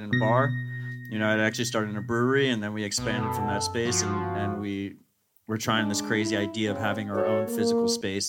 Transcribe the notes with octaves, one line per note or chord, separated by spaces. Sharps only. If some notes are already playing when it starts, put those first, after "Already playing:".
B2 A#6
A#1 B2 B3
F#2 A4
G2 F3 F#4
G#3 D4
E4
C#3 C4
F#4 A4 C#5
A#3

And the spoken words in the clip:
in a bar. You know, it actually started in a brewery, and then we expanded from that space, and and we we're trying this crazy idea of having our own physical space